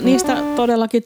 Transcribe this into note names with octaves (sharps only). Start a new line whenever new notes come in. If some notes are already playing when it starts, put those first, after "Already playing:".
F#3
F#4
D4